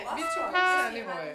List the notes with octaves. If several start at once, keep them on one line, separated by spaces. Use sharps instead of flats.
E5
F#4